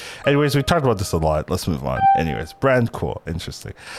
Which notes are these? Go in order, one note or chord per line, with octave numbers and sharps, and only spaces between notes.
D#5
G5